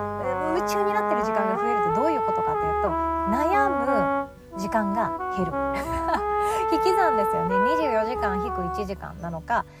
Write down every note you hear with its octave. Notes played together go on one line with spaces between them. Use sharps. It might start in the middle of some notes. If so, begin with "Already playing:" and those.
Already playing: G#3
F#3
G#3
A3
G#4
A4
G#4
E4
C#4
C#4
E4
F#4
C#4
E4
G#4
A4
B4
A4
G#4
F#4